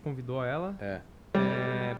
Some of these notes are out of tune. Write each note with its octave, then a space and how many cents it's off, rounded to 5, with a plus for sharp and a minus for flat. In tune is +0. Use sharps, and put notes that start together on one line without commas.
G3 -5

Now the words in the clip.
convidou ela. É. É...